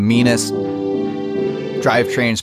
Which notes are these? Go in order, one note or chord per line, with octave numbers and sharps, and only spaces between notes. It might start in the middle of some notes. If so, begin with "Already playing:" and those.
A1 A2 G3 D4 G4
G2 E3 G3 D4 F#4
G1 G2 E3 A3 D4 G4
D2 C#3 E3 G3 A4
G2 F#3 B3 F#4 G4